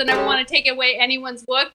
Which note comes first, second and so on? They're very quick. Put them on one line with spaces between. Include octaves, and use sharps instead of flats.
A4 G#3 G4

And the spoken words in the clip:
I never want to take away anyone's work.